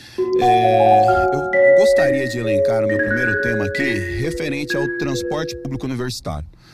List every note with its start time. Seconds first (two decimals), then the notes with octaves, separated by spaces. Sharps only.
0.18 F#4
0.42 F#5
0.63 C#5 F5
0.80 G#5
0.86 F#5
1.08 F#4 F6
1.53 C#5 B6
1.98 D#4 A#6
2.44 G#4 C#5
2.89 D#4 A#6
2.99 G#6
3.11 F#6
3.21 G#6
3.34 G#4 G#6
3.39 C#5
3.75 B6
3.79 F4 A#6
4.24 B4
4.69 F4 G#6
5.14 B4